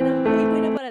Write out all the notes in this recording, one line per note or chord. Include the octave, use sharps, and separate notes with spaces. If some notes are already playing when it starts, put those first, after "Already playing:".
Already playing: E3 C4
A3